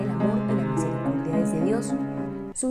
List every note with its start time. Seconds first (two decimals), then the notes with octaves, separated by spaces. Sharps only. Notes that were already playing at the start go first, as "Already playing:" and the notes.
Already playing: C3 G#3
0.20 G#3
0.49 C3
0.77 E3
1.05 C#3
1.33 G#3
1.61 C#3
1.89 C#3
2.17 G3